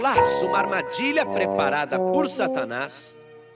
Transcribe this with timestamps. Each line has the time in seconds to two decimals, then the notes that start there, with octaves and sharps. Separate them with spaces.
0.15 C#2 B4 A#5
1.25 G2
1.92 F#3
2.37 C4